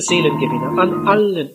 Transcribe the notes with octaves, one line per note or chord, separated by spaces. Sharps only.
D#3 A#3 F4 C6
A#5
C6
D#3 A#3 F4
D#6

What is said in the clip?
Seelengewinner an allen